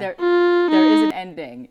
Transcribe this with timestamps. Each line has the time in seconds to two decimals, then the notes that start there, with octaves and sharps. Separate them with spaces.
0.20 F4
0.71 D#4